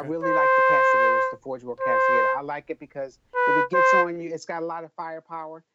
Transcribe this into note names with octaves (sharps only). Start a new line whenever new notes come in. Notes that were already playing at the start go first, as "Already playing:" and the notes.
C5
C5
B4
C5